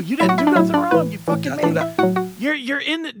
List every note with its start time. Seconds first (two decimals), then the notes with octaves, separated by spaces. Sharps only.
0.20 A2 F#3 E4 E5
0.29 F#4 F#5
0.38 E4 E5
0.47 D4 D5
0.56 A2 F#3 E4 E5
0.74 D4 D5
0.91 A2 E3 B4
1.28 A2 E3
1.63 A2 E3 D4 D5
1.80 E4 E5
1.98 A2 F#4 F#5
2.03 F#3
2.16 F#4 F#5